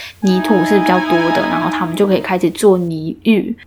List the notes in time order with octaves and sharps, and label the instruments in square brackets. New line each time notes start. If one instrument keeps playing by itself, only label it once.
[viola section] D#4 E4 [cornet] G#5